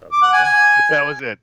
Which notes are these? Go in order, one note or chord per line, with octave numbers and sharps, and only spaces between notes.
D6
F#5
G#5
G#5